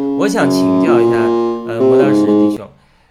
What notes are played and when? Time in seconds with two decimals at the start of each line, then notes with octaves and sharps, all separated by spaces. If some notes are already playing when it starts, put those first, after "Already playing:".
Already playing: C#3
0.40 F#2
0.87 A#2
1.80 C3
2.03 G#2
2.27 G#2